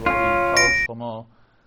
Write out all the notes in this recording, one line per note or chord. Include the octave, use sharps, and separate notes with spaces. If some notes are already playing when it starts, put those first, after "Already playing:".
C#4 F4
A#6 D7